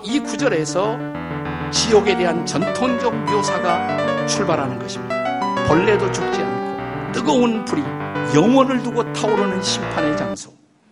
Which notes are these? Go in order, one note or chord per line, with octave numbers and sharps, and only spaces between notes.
A#3
D4
D3
D3
D4
D3
D4
E2
D3
E2
D3
E2
A#3
A#3 F#5
F#3
D3
G2
E5
F#3 D5
G2
C#5
G2
D3
G2 B5
G2 D5
A#3
F#5
G2
D3 E5
D5
A#3 C#5
D3 D5
G2
B2
G3
G3
B2
B2 E5
C#4 F#5
G3 B5
B2 C#5
B2 A#4
B1
B2
B2 F#4
G3 G4
C#4
C#4
B1
D3
G3
D3
G3
B3
G2
D3
G2
D3 B4
B3
D3
B3
D3
D3
D3
B3
A#4
G3 B4
A#1
A#2
A#1
A#1 D5
G3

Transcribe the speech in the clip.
이 구절에서 지옥에 대한 전통적 묘사가 출발하는 것입니다. 벌레도 죽지 않고 뜨거운 불이 영원을 두고 타오르는 심판의 장소.